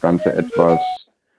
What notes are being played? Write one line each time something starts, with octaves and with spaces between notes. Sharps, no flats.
D#5
B3
A#4
F#5